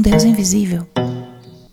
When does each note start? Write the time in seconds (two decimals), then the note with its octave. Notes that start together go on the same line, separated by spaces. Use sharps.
0.12 D#3
0.97 B2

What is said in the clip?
Deus invisível.